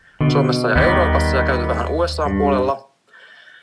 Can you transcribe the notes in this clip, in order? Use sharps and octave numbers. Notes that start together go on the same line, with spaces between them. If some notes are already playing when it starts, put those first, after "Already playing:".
B2 D3
D#2 D#3 G3 B3
G2